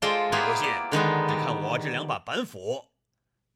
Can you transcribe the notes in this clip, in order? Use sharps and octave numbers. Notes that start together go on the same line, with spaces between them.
G#3 F4 A4 C5 D5 G5
A#3 B3 E4 F4 G4 G#4
D5
D3 D#3 G#3 B3
G3